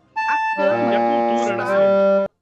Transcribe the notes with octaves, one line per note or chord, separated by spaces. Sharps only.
A5
G3
A#2
G3